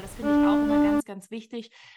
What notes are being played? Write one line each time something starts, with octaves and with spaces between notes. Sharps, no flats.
D4
D4